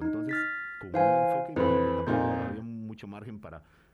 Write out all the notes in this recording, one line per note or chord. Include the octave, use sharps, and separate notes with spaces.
D#4
F6 A6 B6
E3 C5 F5 G#5
F2 E3 C4 B4 B5
F2 A#2 D#4 G6